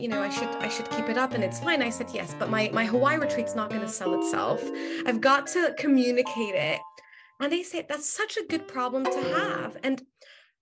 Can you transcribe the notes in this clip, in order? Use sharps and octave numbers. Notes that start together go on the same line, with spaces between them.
C#4
A#3
F#5
D4
A#2
C#4
F2
F4
D3
C3
F#3
B2
G2
A3
E4 G4 F5 A#5 F7
A#4 B4 C#5
C#4 E4
D#5 G#6
A5 C6
G4
F#4 B4 C5
D#3 F3 F4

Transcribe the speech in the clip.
you know i should i should keep it up and it's fine. I said yes but my my hawaii retreat's not going to sell itself. I've got to communicate it and they say that's such a good problem to have. And